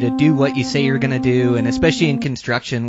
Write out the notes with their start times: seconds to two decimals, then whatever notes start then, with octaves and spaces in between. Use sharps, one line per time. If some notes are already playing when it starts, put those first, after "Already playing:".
Already playing: C4
0.73 A#3
1.13 C4
1.34 C4
1.55 C4
1.86 C4
1.96 A#3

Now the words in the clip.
to do what you say you're going to do, and especially in construction